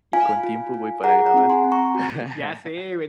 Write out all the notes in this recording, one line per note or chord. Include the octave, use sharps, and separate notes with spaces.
F4 F5 G#5
F4
F4
G#4 F#5 A#5
F#5 A#5
C4
G#5 C6
C4
A#5 C#6
F#4